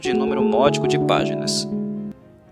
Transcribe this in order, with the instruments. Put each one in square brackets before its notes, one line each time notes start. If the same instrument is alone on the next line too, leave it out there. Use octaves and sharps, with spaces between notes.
[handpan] F#4
A3 G#4
A4
A3 G#4
G#4
D3 E4
F#4
D3
D4
G#3 E4
G#3
G#3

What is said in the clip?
de número módico de páginas.